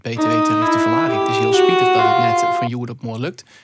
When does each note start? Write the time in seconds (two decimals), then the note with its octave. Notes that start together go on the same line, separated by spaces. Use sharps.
0.16 D#4
0.62 E4
1.08 G4
1.54 F#4
1.99 F4